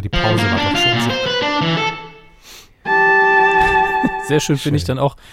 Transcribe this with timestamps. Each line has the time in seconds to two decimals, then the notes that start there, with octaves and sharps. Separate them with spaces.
0.14 F3
0.38 A#3
0.57 D4
0.75 F4
0.93 A#2
1.10 C5
1.26 B4
1.42 D4
1.61 E3
1.77 A4
2.87 G4 A5